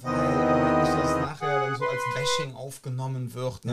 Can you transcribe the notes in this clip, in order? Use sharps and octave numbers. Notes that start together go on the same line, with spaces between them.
E2 D#3 B3 C4 D#5
G#4 F#5
B4 C6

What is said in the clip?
weil äh, nicht, dass es nachher dann so als Bashing aufgenommen wird, ne?